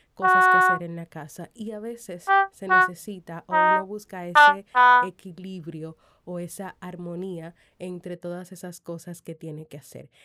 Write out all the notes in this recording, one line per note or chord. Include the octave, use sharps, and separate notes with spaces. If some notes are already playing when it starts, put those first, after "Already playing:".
F#4
G4
F#4
D#4
D4
B3